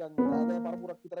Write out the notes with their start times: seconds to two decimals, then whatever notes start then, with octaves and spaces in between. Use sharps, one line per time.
0.18 B3
0.25 C#4
0.32 A#3